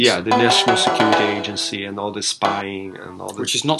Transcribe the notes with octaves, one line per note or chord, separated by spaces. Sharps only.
B3
G3
F#3
E3
D3
E3
E3